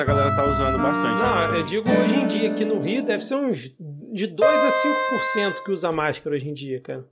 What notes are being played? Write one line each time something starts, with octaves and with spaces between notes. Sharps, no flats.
G2 B2 E5
C2 G#2 C#4
F#3 A#3 D4
G#1 G#3
F#3 G#3 A3 B3 D4 D#4
C5 D#5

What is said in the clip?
a galera tá usando bastante. Não, eu digo hoje em dia, aqui no Rio deve ser uns de 2 a 5% que usa máscara hoje em dia, cara.